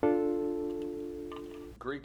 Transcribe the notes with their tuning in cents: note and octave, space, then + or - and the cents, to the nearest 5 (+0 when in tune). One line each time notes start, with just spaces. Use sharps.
D4 +0 F4 +0 A4 +0